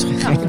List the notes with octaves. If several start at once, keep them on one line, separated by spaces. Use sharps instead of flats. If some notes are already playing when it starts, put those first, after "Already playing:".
Already playing: A#2 F3 A#3 C#4
E3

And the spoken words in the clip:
Ja, gegrepen.